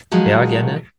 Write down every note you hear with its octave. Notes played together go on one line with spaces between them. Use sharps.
D#3 F3 F#3 G#3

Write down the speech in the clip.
Ja, gerne.